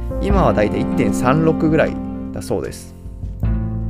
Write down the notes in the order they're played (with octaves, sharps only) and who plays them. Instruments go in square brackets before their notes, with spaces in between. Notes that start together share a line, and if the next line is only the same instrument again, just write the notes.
[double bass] G3 C4